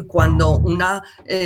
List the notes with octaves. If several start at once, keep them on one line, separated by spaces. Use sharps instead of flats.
D#2 A2 D3 D#3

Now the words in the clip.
cuando una